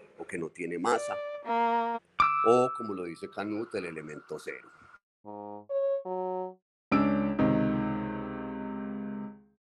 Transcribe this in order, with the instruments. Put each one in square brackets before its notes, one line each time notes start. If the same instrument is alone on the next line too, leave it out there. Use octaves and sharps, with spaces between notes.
[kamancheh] D5
A#3
[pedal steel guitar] D6 E6
[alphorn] G#2
C#5
F#3
[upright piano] C#2 C#4 D4 E6 D7
C#2 C3 D#3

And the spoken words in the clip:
o que no tiene masa o como lo dice Canut, el elemento cero.